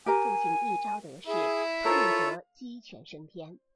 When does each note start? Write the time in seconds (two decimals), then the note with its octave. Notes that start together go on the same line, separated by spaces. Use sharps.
0.06 G4 A#4 G#5 A#5
1.27 E4 G#4 E5
1.85 F4 A4 A#4 C5 C#5